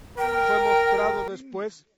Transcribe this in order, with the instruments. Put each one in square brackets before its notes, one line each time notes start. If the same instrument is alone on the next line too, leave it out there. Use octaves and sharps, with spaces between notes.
[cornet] A#4 [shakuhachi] G5